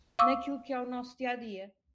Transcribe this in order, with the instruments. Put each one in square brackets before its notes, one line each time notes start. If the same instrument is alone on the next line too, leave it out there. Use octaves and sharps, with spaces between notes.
[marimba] F5 C#6 D6 E6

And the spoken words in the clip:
naquilo que é o nosso dia a dia.